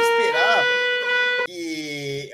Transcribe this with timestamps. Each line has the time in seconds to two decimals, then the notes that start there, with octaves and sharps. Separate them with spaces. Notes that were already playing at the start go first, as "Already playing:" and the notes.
Already playing: A#4
0.34 B4
1.04 B4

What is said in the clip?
esperava que